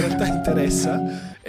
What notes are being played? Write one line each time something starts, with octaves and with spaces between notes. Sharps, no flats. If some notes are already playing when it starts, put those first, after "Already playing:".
Already playing: F#2 C#3 F3
F#5
F5
F2 C#3 F#3 D#5
F#5